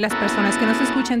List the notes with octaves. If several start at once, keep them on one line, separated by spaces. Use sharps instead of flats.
A#3 B3 C#4 E4 F#4 A4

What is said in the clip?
las personas que nos escuchan